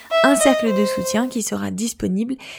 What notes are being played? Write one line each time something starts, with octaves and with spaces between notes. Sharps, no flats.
E5
D#5
C5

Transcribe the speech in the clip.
un cercle de soutien qui sera disponible